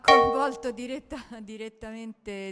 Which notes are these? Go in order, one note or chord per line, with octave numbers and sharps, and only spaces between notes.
A#4 D#5 F#5 G5 C#6 A#6